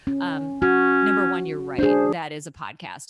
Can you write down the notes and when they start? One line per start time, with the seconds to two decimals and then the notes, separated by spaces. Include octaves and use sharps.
0.07 C#4
0.62 C#4 F#4
1.78 D4 G#4 C5